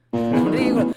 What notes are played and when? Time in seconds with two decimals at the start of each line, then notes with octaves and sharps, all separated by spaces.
0.12 A#2
0.33 E2
0.45 D#3
0.59 A1
0.75 E2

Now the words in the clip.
Es un ridículo.